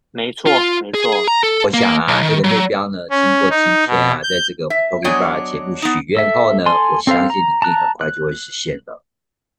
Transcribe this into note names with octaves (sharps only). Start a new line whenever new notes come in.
F4
G#4
A#5
A4
A#3
B1
D#3
F#3
C#4
D#4
B2
G6
E5
F#3 B3 D4 C#5 D#5 G#5
B3 D#4
A4 E5
A4 G#5 C6
C4 A4 C5 F5
A#5
A5 A#5 F#6
F#6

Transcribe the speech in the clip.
没错，没错。我想啊，这个目标呢，经过今天啊，在这个我们 Talking Bar 节目许愿后呢，我相信你一定很快就会实现了。